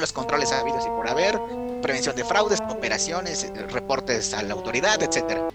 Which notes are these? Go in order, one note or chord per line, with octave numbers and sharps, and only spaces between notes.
A#3
A#3
B3
B3
A#3
A3
G3
F#3
E3